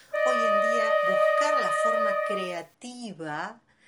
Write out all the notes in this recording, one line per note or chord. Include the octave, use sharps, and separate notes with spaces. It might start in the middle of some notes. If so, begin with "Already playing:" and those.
D5 D#5